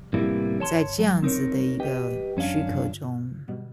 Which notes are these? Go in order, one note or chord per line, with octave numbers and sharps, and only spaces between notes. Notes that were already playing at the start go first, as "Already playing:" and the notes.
A2 C3 E3 G3 A#3 E4
C#5 A5 C6
F#3
C4 D#4 A#4 C#5
G4 B4 D#5 G5
F#2 C#4 D4 F5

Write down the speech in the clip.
在这样子的一个躯壳中，